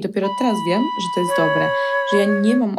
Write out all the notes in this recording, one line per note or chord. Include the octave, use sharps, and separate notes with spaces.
B5
C#5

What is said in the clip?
dopiero teraz wiem, że to jest dobre, że ja nie mam